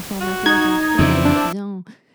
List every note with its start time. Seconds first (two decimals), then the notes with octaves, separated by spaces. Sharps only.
0.22 F#4
0.46 D#4 G#6
0.99 F2 C#3 E3 C4 E4 D5
1.25 D4